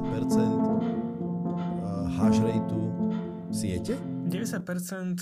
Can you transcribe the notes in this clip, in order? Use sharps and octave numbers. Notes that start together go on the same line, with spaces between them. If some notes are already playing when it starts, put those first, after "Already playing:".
Already playing: C3 F3 A3
C3
A3
F3
A3
F3 A#3
F3
F3
F3
F3
C3
A2 A3
F3
F3
F3 A3
F3
A2
F3
C3
F3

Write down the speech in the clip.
eh, hash rateu siete? 90%